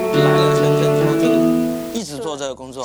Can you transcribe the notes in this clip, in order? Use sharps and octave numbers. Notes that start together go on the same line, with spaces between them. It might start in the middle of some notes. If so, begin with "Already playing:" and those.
Already playing: F#3 A3
D3 F#4
A3
D3
A3
E3
B3